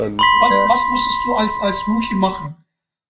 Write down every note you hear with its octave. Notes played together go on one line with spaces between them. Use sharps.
B5 C6 B6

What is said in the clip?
waren, Was, Ja. was musstest du als, als Rookie machen?